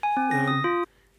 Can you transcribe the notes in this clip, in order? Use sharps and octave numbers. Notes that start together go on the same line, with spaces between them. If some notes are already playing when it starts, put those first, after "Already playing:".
G#5
C4
A#6
D#6
F4